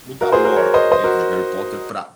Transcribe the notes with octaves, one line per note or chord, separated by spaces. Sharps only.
F#4 A#4
G#4 C5
F#4 A#4
A#4 C#5
C5 D#5
C5 D#5
F#4 A#4